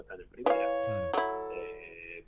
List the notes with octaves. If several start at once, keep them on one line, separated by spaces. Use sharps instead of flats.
E3 C#5 F5
F#3 E4 A4